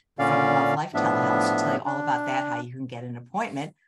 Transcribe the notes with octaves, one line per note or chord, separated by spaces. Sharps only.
A#2 D3 C#4 D5 F5
A2 F3 B3 D4 E5
D4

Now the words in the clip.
from Love Life Telehealth. She'll tell you all about that, how you can get an appointment.